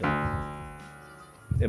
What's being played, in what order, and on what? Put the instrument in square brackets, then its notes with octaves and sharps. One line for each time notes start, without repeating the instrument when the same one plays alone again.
[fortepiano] D2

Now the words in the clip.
doon. 'Di